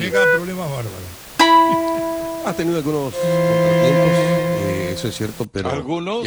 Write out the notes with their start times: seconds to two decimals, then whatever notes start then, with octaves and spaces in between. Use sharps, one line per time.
0.12 B4
1.39 E4 B5
3.15 E3 F4 C5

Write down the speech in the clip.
llega problemas bárbaros. Ha tenido algunos contratiempos, eh, eso es cierto, pero algunos.